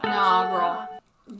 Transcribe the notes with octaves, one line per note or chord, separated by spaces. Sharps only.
A4 F#5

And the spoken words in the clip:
No. Nah, girl. not.